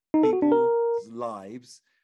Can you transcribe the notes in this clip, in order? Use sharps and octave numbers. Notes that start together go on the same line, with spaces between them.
D#4
A4
F#4
D4
A#4